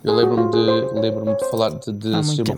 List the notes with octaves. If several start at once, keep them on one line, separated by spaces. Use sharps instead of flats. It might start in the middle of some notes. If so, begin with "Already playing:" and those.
G#4
F#4
F4
G#4
C5
C5
C#5
C5
C#5
C5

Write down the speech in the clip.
Eu lembro-me de, lembro de falar, de, de assistir uma tempo.